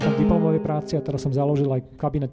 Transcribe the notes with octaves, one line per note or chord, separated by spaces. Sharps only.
C3 G#3 A#4